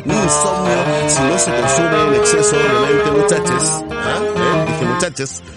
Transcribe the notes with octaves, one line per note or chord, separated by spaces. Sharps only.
D3
C3
D3
A#2
C3
D3
C3
A#2
A#2
C3
A#3
G#3
G#3
A#3
G#3
A#3
G3
G#3
A#3
G#3
G3
F3
F3
D#3
A#3
G#3
G#3
F3
D#3
D#3
F3